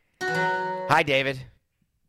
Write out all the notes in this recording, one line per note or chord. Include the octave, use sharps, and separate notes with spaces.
F#4
E3
F#3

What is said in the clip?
Hi, David.